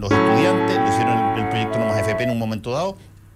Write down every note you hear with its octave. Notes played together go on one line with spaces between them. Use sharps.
A2 F#3 A3 C#4 A4
G5
A5
A5
G5
F#5
E5